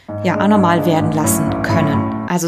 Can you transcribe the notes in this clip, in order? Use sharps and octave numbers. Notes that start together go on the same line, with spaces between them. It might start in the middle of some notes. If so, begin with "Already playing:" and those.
G#2
G#3 D4
G#2
G#3 D4
A1
A2 F#3 C#4 E4
A1
A2 F#3 C#4 E4
A2